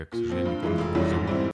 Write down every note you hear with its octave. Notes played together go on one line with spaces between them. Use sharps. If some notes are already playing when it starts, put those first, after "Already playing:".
A#2
F3 C4
G2
E3 G#3
F1
E2 E3 G3 C#4
G#2
G3 C4 E4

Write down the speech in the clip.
Я, к сожалению, не помню, как его зовут.